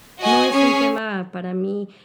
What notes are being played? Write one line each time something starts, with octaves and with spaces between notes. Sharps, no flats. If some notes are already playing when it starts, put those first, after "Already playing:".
F#4 D#5 G#5
C#4 G#4 C#5 G#5